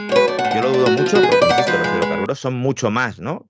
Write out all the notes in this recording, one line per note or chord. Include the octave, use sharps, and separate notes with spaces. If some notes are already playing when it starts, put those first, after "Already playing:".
Already playing: G#3
F#2 C#5
B4
A3 D5
F#5
A2
F#5
A3 F5
D5
F#3
F#4
F3 F#4
F4
G#2 F#4
G#4
G#2 B4
D5
G#2 F#5
D5
F3 B4
G#3
G#3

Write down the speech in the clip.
Yo lo dudo mucho porque, insisto, los hidrocarburos son mucho más ¿no?